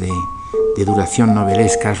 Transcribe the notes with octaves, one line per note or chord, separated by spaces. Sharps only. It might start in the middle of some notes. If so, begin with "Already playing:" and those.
C#6
A4
G5
F5
A#4